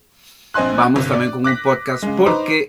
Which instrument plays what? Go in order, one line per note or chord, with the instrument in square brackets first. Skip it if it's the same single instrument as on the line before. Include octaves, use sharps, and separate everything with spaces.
[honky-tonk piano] A#1 C4 D#5 G#5 C6 F#6
G1 C3
D5
D6 F#6 A#6 B6
C#3 G#3
D#4 B4 C5 A#5 D6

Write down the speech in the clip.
vamos también con un podcast porque